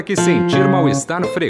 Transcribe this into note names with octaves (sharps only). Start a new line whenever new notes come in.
F3
C#3
C5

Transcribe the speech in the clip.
que sentir mal-estar